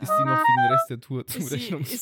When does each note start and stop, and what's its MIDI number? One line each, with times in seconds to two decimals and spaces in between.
0.10 0.21 75
0.25 0.41 63
0.44 0.53 82
0.58 0.69 79
0.70 0.80 76